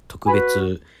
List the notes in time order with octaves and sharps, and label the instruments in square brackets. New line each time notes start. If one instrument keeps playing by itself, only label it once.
[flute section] F#4 B4 G#5 B5